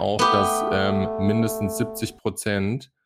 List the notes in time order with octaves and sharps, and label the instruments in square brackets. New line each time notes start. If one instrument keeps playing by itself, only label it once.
[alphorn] A3 [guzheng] B3 G4